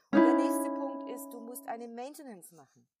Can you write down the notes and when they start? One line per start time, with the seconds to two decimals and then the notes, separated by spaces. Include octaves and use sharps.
0.13 C#4 D#4 E4